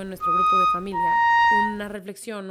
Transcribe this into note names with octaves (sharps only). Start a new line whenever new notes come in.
D#6
A#5